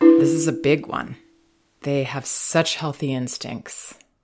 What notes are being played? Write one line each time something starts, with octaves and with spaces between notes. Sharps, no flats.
D4 E4 B4